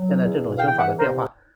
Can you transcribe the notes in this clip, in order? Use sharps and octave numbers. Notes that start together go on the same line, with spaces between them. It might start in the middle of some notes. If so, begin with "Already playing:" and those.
Already playing: F#3
E2
E2
B2
E2 F5 G5
E3 G5
E5 F#5
E2
A#4 C5
C3